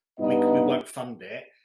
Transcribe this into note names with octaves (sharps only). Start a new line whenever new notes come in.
G2 B3 D#4 D#5